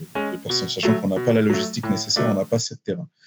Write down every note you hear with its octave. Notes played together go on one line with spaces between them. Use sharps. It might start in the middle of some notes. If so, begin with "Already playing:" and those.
G#3 C#4
B2
F#3 A3
B2
F#3 A3
A2
F#3 A3 D4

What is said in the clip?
de personnes, sachant qu'on n'a pas la logistique nécessaire, on n'a pas assez de terrain.